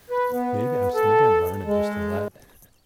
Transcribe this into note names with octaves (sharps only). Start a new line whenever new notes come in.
B4
B3
A4
G#3